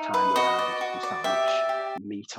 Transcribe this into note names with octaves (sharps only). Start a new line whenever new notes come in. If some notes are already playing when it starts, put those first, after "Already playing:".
Already playing: D#4 E5
B4
F#4 D#5
D5
F#4
D5
G4 E5
D5
G4